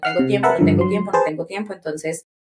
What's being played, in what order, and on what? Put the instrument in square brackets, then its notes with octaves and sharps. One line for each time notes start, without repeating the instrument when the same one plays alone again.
[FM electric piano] F#5 F6 C7
C3
A#4 B4 E5 F#5 A5
G2 D3 F3
F#3 C6
G#4 B4 C5 A5